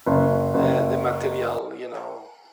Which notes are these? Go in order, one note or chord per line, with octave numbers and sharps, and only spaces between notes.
F#1
F#1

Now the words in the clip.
uh, the material, you know,